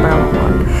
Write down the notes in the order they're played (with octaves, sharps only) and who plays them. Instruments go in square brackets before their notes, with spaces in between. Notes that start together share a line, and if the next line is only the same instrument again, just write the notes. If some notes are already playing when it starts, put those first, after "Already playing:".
Already playing: [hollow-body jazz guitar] E4 [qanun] F#4 A4
[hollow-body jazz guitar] D3
F#3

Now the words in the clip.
perempuan.